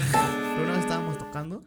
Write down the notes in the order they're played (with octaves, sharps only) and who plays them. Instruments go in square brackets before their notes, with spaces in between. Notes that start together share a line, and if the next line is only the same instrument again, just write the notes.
[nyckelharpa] G#3 D4 [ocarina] B3 [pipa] A4 [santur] A5